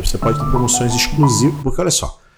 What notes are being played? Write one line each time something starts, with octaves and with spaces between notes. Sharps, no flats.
D3 E6
D6
B3
B5
B3
F#5
B3 A5
D3
B5
D3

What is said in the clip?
Você pode ter promoções exclusivas. Porque olha só,